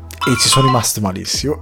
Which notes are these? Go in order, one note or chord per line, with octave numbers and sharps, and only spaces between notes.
B5 C#6 E6 F6
D7
C6 D6 E6 D#7
F#5 B5